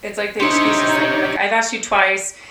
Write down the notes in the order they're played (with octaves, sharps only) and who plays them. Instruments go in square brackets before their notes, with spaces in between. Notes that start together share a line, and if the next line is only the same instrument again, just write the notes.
[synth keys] D4 C#7 [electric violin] D#4 C#5 [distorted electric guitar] G4 E5 [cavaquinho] C5 D#5